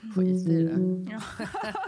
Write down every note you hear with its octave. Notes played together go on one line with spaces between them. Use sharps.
F#3
E3
F#3